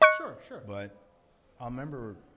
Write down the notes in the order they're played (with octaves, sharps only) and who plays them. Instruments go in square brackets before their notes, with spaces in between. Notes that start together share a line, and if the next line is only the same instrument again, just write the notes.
[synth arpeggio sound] D#5 C#6 F#6 C#7